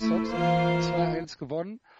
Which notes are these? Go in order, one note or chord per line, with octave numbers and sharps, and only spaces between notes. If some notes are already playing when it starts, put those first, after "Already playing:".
Already playing: A3 E4
E3 A#3 F4 C5